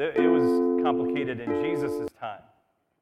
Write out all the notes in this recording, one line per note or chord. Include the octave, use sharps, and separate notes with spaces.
C4 F4 A4
D4 F4 A4